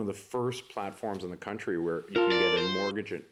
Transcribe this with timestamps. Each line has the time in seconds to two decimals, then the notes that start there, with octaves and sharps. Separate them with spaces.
2.16 F4 A#4 A5
2.32 D5
2.58 C5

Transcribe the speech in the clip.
of the first platforms in the country where you can get a mortgage